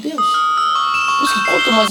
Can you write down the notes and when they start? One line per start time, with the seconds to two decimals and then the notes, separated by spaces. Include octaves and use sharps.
0.18 D#6
0.34 F6
0.58 E6
0.75 C#6
0.94 E7
1.08 C#6
1.27 G6
1.45 C7
1.59 G7
1.72 C#6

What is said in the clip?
Deus. Por isso que quanto mais